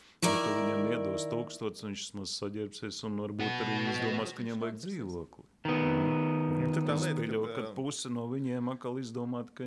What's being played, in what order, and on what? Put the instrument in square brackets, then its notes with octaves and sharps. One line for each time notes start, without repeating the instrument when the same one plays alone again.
[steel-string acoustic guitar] D#3 E4 A#4 D5
[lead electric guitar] B3 F#4
[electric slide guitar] D#3 B3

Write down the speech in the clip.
ja tu viņam iedos tūkstotis, viņš maz saģērbsies un varbūt arī izdomās, varbūt ka viņam vajag dzīvokli. Nu, Nu, varbūt tur tā lieta, pieļauju, kad, ka ā, puse no viņiem atkal izdomāt, ka